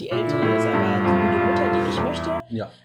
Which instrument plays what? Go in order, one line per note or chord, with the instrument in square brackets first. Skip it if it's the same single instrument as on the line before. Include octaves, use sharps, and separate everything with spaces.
[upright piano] A#2 [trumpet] E4
[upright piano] A#2
A2
G2
[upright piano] F2 [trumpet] F4
[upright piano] E2 [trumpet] E4